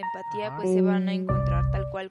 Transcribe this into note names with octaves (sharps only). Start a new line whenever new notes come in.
A#5
F#3
G1 C2 D5